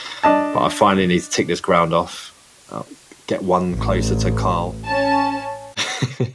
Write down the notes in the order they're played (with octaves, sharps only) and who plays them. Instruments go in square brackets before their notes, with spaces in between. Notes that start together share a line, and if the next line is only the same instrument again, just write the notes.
[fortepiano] D4 D#5 A5
[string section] A1
C#4 A5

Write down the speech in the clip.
But I finally need to tick this ground off, uh, get one closer to Carl. I